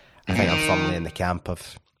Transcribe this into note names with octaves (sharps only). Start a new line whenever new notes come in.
F#2
A#2
F2
D#3